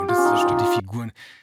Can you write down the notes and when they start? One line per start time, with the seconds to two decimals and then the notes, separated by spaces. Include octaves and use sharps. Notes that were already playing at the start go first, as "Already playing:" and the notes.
Already playing: G4
0.08 F4
0.18 C#4
0.25 D#4
0.40 F4
0.57 F4